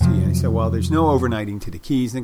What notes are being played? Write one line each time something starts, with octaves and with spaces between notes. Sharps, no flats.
F2 C3 F3 F#3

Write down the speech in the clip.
to you. And I said, well, there's no overnighting to the keys. And